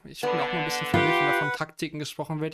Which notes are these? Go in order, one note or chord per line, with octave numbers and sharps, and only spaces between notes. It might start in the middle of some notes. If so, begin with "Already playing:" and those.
D3 B3
F4 G4 B4 F#5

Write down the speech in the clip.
Ich bin auch mal ein bisschen verwirrt, wenn da von Taktiken gesprochen wird.